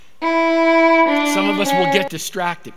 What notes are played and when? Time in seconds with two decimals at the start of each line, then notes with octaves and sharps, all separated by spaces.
0.23 E4
1.08 D4
1.66 C#4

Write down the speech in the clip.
Some of us will get distracted.